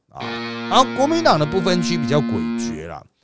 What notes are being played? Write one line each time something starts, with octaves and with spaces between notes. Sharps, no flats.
A#2 A#3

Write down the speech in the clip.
啊，好，国民党的不分区比较诡谲啦，